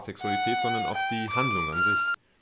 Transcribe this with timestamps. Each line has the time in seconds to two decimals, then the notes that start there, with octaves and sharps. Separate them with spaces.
0.21 F#5
0.94 G5
1.30 D6
1.74 F6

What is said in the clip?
Sexualität, sondern auf die Handlung an sich?